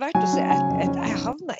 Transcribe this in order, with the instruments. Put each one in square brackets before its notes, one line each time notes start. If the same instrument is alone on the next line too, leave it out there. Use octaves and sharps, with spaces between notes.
[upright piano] F#3 G#5
C#4
C#3 G#5
F2
C#4
B1